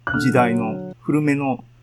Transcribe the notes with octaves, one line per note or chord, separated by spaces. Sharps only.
F#6
D3 F6
F#3
D3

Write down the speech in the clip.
時代の古めの